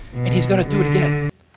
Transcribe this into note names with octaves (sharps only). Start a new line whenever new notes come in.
B2
D3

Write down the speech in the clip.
And he's going to do it again.